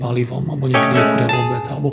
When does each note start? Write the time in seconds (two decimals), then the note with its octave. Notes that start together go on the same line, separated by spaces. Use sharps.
0.74 A3 C#4 G4 C#5 D#5 G#5
0.94 G#3 A3 C#4 E5
1.29 G#4 A5